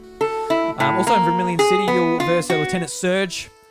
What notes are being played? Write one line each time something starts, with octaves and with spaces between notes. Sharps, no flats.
A4
E4
A2
A#3
G#4
B3
F4
F#4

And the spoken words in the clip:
Um, also in Vermilion City, you'll verse a Lieutenant Surge,